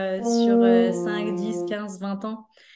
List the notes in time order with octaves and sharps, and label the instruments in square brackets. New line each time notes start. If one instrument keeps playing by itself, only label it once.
[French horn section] A#3
F3